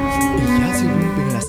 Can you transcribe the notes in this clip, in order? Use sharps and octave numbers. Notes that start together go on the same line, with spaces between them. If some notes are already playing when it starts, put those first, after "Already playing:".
Already playing: C#4
B3
G3